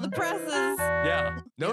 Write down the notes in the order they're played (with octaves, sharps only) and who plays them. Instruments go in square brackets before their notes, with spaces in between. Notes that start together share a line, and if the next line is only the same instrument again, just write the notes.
[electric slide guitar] E4 B4 C5 [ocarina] D#5
[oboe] F4 [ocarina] G4 [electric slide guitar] G#5 A#5
[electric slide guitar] E2 A5 [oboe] F#4 [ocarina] D5